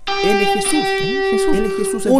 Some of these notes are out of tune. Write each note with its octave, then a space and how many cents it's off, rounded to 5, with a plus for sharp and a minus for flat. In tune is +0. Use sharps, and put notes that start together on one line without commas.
G4 +15
G4 -15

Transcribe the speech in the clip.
Él es Jesús. Él es Jesús. Él es Jesús uno,